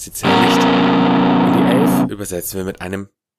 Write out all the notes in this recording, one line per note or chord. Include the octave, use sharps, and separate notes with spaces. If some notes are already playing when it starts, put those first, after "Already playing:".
C3 F#3 B3 C#4 A#4